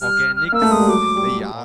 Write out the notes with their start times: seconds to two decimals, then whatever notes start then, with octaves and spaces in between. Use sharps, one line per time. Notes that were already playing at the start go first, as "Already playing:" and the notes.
Already playing: G3 F6
0.36 F6
0.49 F6
0.52 A#3 E6
0.62 A3
0.70 G#3 D#6
0.79 G3
0.88 F#3 D6
1.16 G3